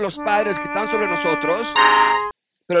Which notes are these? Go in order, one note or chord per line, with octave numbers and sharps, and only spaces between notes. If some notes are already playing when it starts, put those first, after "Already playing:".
D4
G#2 C3 G#4 A#5 C6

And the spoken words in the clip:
los padres que están sobre nosotros, pero